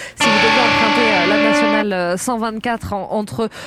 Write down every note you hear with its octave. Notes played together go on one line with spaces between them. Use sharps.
D4 C#5